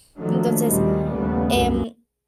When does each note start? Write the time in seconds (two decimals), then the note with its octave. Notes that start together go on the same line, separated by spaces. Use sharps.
0.18 D3 D#3 F3 F#3 A3
0.64 D#2 A#2 D#3 G3 G#3 C4
1.08 D#2 C#3 G3 A3 B3
1.48 C2 F#2 C#3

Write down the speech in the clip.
Entonces, em,